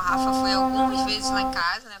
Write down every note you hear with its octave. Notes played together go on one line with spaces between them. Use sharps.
C4
C4